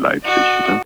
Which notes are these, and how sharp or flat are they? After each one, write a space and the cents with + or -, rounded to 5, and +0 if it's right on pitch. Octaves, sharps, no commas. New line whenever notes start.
F#4 +0 D#5 -45